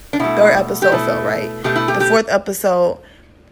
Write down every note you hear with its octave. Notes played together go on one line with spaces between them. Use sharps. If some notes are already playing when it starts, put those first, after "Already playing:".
D4
B2 A3 E4
G4
B2 A3 E4
B2 A3 G4
E4
G4
G4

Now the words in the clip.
The third episode felt right. The fourth episode,